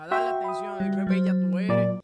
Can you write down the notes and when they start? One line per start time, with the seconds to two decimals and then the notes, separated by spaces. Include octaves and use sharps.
0.11 F#4 E5 F#5 G5 C6
0.44 B5 D#6
0.80 G3
1.07 F#3 C5
1.69 A#2 D5